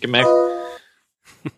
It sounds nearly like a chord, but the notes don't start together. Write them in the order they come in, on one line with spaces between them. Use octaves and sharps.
D#5 B4 F4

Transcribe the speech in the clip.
gemerkt.